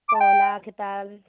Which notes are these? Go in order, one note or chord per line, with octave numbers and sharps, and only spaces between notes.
D6
A5
G5